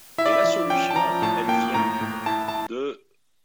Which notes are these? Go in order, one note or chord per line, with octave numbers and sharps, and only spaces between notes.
E4 E5
D5
E5
F3
C#4 G5
A5
F3 A#5
A2 A5
A#3 G5
A2 A#5
A2
E4 A5
A5